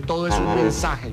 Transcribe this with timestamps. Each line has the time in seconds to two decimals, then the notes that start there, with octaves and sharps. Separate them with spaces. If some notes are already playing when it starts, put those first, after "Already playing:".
0.30 G#2
0.38 F#2
0.46 G#2
0.54 B2
0.62 A2